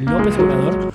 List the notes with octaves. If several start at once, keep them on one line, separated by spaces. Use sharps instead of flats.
A#3
C#2 G#3
F#3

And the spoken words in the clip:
López Obrador